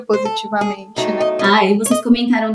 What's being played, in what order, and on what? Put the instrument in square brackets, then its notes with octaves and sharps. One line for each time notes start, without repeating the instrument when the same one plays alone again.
[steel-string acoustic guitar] C5
A4
G#4
E2 D#3 F#3 A3 D#4
D#5
D#5
C#5
C#5
D#5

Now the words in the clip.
positivamente, né? Ah, e vocês comentaram